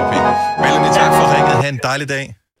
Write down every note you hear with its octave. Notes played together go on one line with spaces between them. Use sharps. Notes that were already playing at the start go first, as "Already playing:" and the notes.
Already playing: F#2 C#3 G#3 B3 F#5
A#5
G#5
D#2 D#3 F#3 A#3 G#5
A#5
G#5
F#5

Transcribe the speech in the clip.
Melanie, tak for ringet. Ha' en dejlig dag.